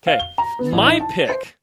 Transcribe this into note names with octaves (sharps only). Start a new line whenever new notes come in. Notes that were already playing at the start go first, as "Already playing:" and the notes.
F5
G7
A#5
B3
A1
D#4
A5
C5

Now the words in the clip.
Okay, my pick.